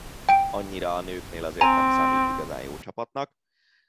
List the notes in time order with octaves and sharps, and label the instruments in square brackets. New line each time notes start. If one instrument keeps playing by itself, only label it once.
[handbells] G5 D7
[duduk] C4 [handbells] G#5 A#5